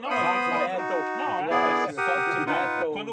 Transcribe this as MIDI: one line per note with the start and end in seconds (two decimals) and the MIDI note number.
0.10 0.66 59
0.10 0.66 72
0.10 0.66 83
0.10 0.66 87
0.77 1.39 63
0.77 1.39 66
1.50 1.84 59
1.50 1.84 64
1.50 1.84 68
1.50 1.84 74
1.97 2.44 67
1.97 2.44 70
1.97 2.44 78
1.97 2.44 87
2.47 2.82 63
2.47 2.82 65
2.47 2.82 71
2.47 2.82 78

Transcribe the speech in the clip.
não, mas hard falam- metal, Não, é. glo- soft metal. Quando